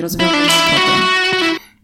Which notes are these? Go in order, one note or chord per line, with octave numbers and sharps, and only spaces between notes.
E4
D4
E4
F#4
F#4
E4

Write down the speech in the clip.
rozwiążą mój problem.